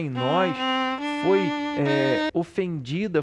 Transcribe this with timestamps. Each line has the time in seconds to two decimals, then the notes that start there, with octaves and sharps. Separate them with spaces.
0.15 C4
0.58 C4
1.00 D4
1.85 D#4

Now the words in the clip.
em nós foi é, ofendida,